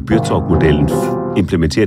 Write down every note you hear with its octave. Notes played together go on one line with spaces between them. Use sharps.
G#1 G#2 D#3
F#1 E2 C3 D#3 F#3
B1 B2 G3 C4 F4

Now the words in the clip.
Byrtsok-modellen, implementere